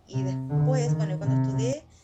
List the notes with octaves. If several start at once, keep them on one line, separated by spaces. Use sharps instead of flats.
C3
D3
D#3
C3